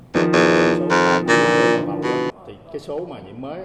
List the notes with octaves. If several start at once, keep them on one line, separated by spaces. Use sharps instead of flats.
E2 D#3 F3
E2
F2
A#2 D3 E3
B2